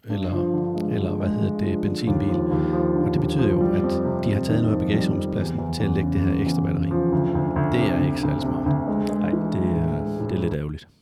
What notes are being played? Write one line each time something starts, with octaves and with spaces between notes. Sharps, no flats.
G2
F3
D3
G#3
D3
G#3
D3
F3
D3
D#2
F3
D#2
F3
D3
D#2
F3
G3
F2
C3
C3
D#3
F2
G3
F2
E2
E2
E2
C#3
C#3
E2
C#3
F3
D2
D2
D2
C3
D2
D2
C3
D2
G#3
G#3
E3
G#3
A2
G#3
A2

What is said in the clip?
eller, eller hvad hedder det, benzinbil. Og det betyder jo, at de har taget noget af bagagerumspladsen til at lægge det her ekstra batteri. Det er ikke særlig smart. Nej, det er, det er lidt ærgerligt.